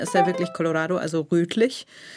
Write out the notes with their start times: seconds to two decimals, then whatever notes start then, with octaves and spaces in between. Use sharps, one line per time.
0.07 B4
0.16 G4
0.25 E4
0.34 C5
0.43 E5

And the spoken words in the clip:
ist er wirklich Colorado, also rötlich,